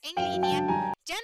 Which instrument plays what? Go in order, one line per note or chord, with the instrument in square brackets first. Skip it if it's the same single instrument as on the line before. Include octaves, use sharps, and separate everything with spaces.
[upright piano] F#2 [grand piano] F5 G5
[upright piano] F#3
[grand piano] G5 A5
[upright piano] D3
[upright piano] G3 [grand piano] G#5 A#5